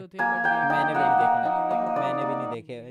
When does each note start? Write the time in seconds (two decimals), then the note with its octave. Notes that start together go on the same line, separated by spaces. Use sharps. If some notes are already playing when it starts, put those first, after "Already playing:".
0.19 A#3 G#5
0.44 A#3 G5
0.70 D#4 G5
0.94 A#3 F#5
1.21 A#3
1.45 D#4
1.70 A#3 D#5
1.86 D#5
1.96 D#4 D5
2.21 A#3